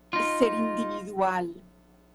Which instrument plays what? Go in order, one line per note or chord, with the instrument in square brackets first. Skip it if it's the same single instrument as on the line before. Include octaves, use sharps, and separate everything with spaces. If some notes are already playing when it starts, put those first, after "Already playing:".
[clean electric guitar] D#4 F4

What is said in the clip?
ser individual.